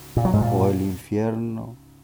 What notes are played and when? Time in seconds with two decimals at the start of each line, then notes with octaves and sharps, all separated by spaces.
0.17 A#2
0.25 F#3
0.33 G#2
0.42 A#2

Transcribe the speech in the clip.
o el infierno